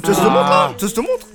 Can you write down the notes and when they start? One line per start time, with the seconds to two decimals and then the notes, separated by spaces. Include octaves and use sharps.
0.04 E3
0.11 D#3
0.17 F#3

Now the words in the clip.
Je te montre Ah, je te montre?